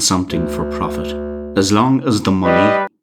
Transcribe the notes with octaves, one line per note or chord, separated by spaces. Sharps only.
D2
G3 B4 D#5